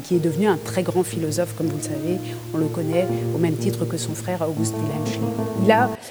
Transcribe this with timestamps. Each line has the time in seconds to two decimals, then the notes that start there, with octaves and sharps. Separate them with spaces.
0.14 A2 A#4
0.63 A2
1.13 A2
1.61 A2 F4
1.78 D#4
1.95 D#4
2.11 A#2 F4
2.60 A#2 A4
2.76 G4
2.93 F4
3.09 A#2 A#3
3.58 A#2
4.08 A2
4.56 A2 A3
4.74 A3
4.90 A#3
5.06 A2 C4
5.23 A#3
5.39 A3
5.55 A2 G3
5.72 A3